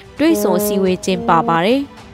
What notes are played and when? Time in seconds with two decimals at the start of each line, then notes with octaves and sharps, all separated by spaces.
0.30 G#3
1.12 A#3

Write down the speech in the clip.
တွဲဆုံအစည်းအဝေးကျင်းပပါတယ်။